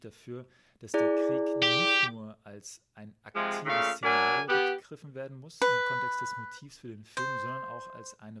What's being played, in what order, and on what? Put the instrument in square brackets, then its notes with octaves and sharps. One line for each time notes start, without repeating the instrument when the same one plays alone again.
[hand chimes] E4 G#4 D5
[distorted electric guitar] G4
[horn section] C3 F3 G#3
A#2 C#3 A3 F5
F#3 D4 A#4 G#5
B3 G4
[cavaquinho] B4
C5